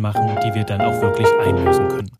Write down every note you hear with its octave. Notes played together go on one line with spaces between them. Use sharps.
A#2 G#3 G5
F5
A#2 G#3 F5
A#4
A#4
C3 F3 G#3 A#4
G4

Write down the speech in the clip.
machen, die wir dann auch wirklich einlösen können.